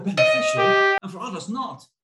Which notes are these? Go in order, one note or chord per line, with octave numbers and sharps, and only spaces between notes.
D#5
G4